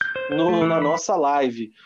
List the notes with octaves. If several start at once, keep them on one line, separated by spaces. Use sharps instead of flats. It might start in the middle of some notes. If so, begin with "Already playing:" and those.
G6
C5
C5
A3
E3
B5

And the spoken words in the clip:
no, na nossa live.